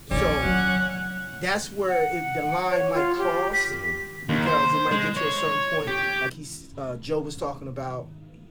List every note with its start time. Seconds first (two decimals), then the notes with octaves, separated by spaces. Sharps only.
0.11 A#1 D#3 C#4 D5
0.45 F#3 F#5
1.89 F#5
2.70 C#5
2.94 F4
3.18 G4
3.53 B6
4.29 D#2
4.46 C5
4.91 G#3
5.17 C#5
5.87 G4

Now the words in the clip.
So that's where it, the line might cross Mhm. because it might get to a certain point, like he's uh, Joe was talking about.